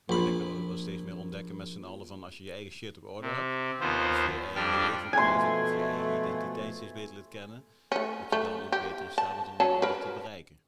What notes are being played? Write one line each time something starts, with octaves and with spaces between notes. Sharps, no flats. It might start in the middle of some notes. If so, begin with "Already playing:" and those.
A#1 B5
C3
D#2 B3 F4 C5
F2 G3 D4 G5 F6
B2 F3 A3 G#5 C6
A3 C#4
A3
G4
A5
F#3 C#4 A5
A#4 B4